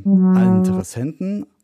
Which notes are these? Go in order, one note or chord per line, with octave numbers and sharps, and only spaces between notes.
G3
F#3